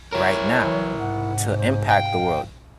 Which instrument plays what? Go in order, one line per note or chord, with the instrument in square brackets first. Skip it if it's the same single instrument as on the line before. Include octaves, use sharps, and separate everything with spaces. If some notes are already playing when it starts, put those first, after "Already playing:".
[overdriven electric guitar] E4 A#4 [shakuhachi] C#5
[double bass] E3 F#3
[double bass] G#2 C3 [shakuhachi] F#5
[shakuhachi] C5
[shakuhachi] F5 [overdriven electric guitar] G5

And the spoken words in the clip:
right now to impact the world.